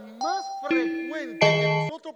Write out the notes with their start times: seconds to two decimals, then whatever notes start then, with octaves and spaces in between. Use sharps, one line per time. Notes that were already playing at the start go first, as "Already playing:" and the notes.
0.21 G5
0.71 E4
1.41 D#3 G#4 D#5 A5 C7 D7